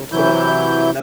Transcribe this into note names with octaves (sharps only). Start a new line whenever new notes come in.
C3 E3 F#3 E4 G6